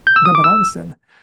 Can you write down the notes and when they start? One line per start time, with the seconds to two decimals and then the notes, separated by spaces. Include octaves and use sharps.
0.07 G6
0.16 E6
0.25 D#6
0.35 D6
0.44 E6